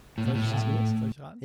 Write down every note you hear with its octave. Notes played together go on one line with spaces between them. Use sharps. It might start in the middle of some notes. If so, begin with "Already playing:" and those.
A2
B2
A2